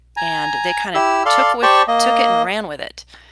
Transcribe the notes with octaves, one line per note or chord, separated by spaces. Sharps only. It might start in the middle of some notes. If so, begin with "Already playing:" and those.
G#5 A#5
E4 G4 E6
A4 D5 F5 C6
G4 C5 D5 G5 A5 C#6
A#3 D#5